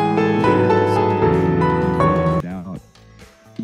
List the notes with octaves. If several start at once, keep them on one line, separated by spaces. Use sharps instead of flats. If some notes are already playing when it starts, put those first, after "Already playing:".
Already playing: A2 E3 G#3 G#4 G#5
A4 A5
G#2 F#3 B4 B5
A4 A5
G#4 G#5
E2 C#3 F#3 A4 A5
B4 B5
E2 D#3 F#3 C#5 C#6